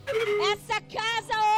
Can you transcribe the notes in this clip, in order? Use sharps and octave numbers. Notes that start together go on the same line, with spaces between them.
C#5
A4
A#4
G#4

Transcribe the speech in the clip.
Essa casa